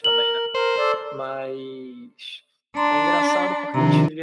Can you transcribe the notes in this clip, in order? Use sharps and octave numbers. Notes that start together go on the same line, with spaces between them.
A#4 F#7
A#4 C5
A4 D5
D4 A#5 C6
C3 D#3 F3 D4 A#5